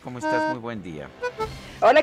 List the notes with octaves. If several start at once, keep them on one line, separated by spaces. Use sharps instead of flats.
D#4
B4
A4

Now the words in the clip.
¿cómo estás? Muy buen día. Hola,